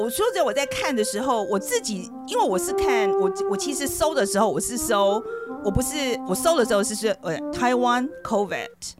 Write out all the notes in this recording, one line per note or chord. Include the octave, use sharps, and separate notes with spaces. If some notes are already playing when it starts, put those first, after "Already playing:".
Already playing: C5
C5
D4
C4
A#3
C4
D4
F4
G4
F4
G4
D#4
F4
G4
A4
A4
A#4
C4
D4
C4
D4
F4
F4
C5
C5
A#4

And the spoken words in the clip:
我说实在，我在看的时候，我自己因为我是看我我其实搜的时候，我是搜，我不是我搜的时候是是呃台湾 COVID，